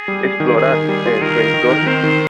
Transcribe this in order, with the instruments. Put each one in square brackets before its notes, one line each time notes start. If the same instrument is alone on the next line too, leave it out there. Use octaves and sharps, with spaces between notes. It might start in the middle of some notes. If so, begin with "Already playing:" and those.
Already playing: [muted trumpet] G#4
[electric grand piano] G3
G3
D#3
[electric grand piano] D#3 [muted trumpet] G#4
[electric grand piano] D#3
G3
F4
[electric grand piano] D#3 [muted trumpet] A#4
[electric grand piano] D#3
D#3
D#3
[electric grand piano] C4 [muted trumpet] C5
[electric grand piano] D#3